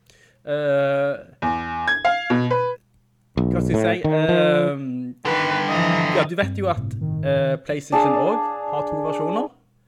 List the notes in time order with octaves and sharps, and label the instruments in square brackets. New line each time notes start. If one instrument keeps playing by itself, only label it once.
[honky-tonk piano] E2
G#6
F5
B2
B4
[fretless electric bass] B1
A2
D#3
F3
[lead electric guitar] G2 D3 [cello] D#3 [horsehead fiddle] B4
[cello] E3 F3 [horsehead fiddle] D#5 A#5
[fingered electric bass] G2 C4
G1 A2 C3
[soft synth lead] D#3
[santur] D4 G#4 F5 A5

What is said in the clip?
Uh, hva skal jeg si? Uh, ja, du vet jo at eh, PlayStation også har to versjoner.